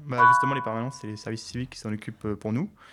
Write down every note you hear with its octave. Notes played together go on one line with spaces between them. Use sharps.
F5 B5 C#6 F#6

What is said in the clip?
Bah, justement, les permanences, c'est les services civiques qui s'en occupent euh, pour nous.